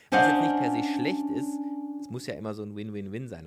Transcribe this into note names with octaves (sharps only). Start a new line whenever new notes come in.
C#4 D4 C5 D#5 F5 F#5